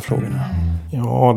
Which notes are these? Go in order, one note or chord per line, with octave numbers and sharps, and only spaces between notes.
C3
G3
C3
F#3
E2